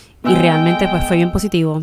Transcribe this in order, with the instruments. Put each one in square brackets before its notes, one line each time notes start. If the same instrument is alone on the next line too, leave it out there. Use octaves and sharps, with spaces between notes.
[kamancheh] G#3 G5 [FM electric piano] B3 E6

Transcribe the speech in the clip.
Y realmente pues fue bien positivo.